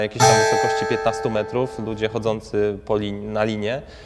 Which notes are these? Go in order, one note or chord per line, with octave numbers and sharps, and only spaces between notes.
A4 D#5 E5 G5 G#5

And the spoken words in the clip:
jakiejś tam wysokości 15 metrów, ludzie chodzący po lin, na linie.